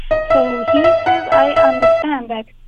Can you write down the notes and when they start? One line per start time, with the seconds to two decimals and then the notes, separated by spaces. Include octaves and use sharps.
0.11 D#5
0.30 E5
0.68 E5
0.76 D#5
0.84 E5
1.06 F#5
1.32 E5
1.56 E5
1.82 E5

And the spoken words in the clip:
So he says, I understand that